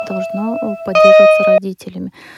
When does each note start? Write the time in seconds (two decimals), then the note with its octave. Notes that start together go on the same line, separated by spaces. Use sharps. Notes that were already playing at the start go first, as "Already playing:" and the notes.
Already playing: E5
0.95 D#5